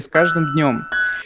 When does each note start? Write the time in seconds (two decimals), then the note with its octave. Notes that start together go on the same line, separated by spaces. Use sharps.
0.15 E6 F#6
0.92 F#6 G#6